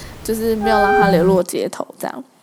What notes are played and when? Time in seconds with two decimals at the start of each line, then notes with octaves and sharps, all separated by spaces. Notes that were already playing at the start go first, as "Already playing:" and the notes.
0.64 G#4 G5
1.02 F3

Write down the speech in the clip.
就是没有让它流落街头这样，